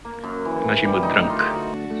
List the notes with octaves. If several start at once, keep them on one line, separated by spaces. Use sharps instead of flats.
A#3
F#2
E3
G3
D#4
F4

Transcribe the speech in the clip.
En as jy moet drink,